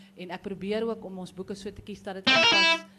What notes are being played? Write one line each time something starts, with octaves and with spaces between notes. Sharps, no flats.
C4
E4
A#4
E4